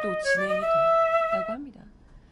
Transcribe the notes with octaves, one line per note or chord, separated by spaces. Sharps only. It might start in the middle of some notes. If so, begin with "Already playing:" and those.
Already playing: D#5
C#5
D5
D#5
E5